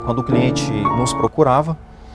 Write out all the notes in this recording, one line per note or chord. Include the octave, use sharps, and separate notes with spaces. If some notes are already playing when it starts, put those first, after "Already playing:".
Already playing: A#2 D6
C#3 E3 A3 D4
C#6
A#5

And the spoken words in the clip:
quando o cliente nos procurava,